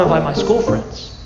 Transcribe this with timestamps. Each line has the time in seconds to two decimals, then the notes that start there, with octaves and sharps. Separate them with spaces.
0.05 A#3 A4
0.37 G3 A#4
0.67 A2 C5